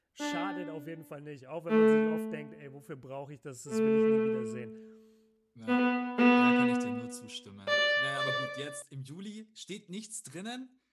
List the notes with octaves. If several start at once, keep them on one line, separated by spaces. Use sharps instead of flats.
D4
A3
A3
B3
B3
D5
D5